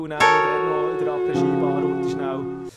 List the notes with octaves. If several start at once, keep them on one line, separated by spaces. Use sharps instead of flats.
F#4 A4 A#4 C#5 G#5 C#6
C#3 F3